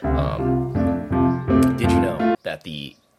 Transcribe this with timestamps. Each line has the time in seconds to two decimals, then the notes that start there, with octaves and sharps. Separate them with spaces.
0.02 D2 C3 G3
0.38 C2 C3 G3 F4
0.75 F2 F3 A3 D4
1.10 F2 C3 F3
1.48 F2 C3 A3 C4
1.83 F2 F3 A3
2.19 A3 F4